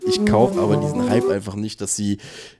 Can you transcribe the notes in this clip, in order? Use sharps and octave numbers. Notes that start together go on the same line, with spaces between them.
F#4
G#3
G3
F4
D3
D3
B3
F#4
G4